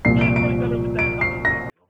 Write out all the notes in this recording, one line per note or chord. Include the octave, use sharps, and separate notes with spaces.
C2 A#2 F3 C7
D7
D7
D7
C7
A#6